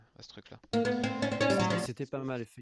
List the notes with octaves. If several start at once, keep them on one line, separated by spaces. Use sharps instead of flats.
A#3
B3
C4
C#4
C4
C#4
G3
F#3
F3